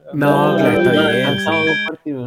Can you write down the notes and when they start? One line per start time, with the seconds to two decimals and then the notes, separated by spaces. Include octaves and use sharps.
0.21 G3 G6
0.35 G7
0.50 G6
0.65 D7
0.79 G6
0.94 G7
1.08 G3 G#6
1.23 G7
1.38 G#6
1.52 G#3 D7
1.67 G#6